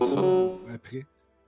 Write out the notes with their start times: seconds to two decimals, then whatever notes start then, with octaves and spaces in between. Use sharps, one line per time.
0.01 B2
0.06 F#2
0.11 C#3
0.17 G2
0.22 F#3